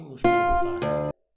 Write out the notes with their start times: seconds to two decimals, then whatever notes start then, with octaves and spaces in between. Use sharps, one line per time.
0.24 F4
0.82 D2